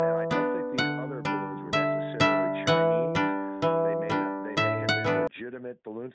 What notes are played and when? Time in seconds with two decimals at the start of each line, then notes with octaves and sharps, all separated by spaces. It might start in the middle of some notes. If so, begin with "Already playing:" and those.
Already playing: E3
0.31 B3 D4
0.78 D3 F#5
1.25 G3 D4
1.73 D3 E5
2.20 G3 D4 E5
2.67 E3 F#5
3.15 G3 D4
3.62 E3
4.10 G3 D4
4.57 A2 E5
4.89 F#5
5.04 E3 B3 D4